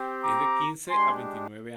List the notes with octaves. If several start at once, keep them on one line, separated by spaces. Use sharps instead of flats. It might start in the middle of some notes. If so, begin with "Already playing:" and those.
Already playing: C4 G4
A#5 D6
G#3 D4 G4 G#5 C6